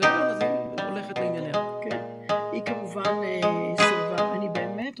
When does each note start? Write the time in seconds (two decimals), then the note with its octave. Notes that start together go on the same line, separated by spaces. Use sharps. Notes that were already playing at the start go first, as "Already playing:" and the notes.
0.02 B2 D#4 G4
0.41 B2
0.78 G3
1.16 B2
1.54 G#3
1.91 A#2
2.29 G#3
2.67 A#2
3.05 G#3
3.42 G#3
3.78 G#3 G#4 B4
4.18 G#3
4.55 A#2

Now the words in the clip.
להיריון אז היא הולכת לענייניה. כן, היא כמובן אה, סירבה. אני באמת